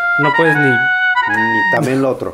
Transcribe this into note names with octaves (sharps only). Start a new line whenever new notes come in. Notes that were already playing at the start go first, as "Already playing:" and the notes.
Already playing: F5
B5
A#5
G#5
F#5
B5
A#5
G#5
A#5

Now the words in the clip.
no puedes ni, ni también lo otro.